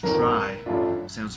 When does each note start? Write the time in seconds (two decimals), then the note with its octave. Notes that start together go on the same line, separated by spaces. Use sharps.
0.03 G1 F2 D#3 A#4
0.66 A1 A2 A3 D4 F4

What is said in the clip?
try. Sounds